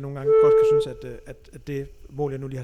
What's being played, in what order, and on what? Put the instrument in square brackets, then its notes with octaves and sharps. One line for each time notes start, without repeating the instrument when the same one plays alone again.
[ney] A4